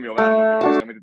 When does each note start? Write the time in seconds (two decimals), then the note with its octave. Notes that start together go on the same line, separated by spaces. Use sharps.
0.18 A3
0.61 D4 F#4 A5